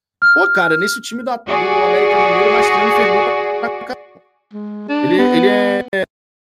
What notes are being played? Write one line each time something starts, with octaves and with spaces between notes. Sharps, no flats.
F6
F#4 G#4 D5
G#3
D4
B3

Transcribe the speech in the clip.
Pô, cara, nesse time do, do América Mineiro, o Mastriani fez gol pra cá. Ele, ele é